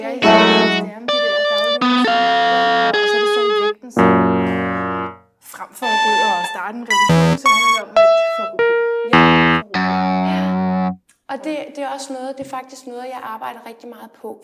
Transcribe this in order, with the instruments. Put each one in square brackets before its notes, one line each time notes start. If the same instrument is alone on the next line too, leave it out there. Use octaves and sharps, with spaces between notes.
[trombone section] F#2 A3 [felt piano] F#3 G#3 E4 [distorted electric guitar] F#4
[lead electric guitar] D5
B3
A4 F5
G#4
[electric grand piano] F#2 A#2
[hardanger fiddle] A5
[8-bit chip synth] B5
E2
C#6
[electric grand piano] E5
A#4
E2
[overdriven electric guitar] F#2